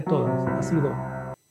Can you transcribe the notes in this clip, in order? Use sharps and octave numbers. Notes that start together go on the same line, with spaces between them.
F#3
C3
C2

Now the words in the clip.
todas ha sido